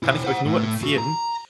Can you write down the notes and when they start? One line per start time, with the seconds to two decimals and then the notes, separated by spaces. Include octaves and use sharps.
0.03 B2 E4
0.24 C5 F#5
0.46 A2
0.82 B1 F#4
0.98 A#5